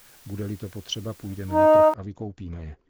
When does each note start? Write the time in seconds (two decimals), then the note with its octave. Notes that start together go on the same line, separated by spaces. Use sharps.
1.51 D#4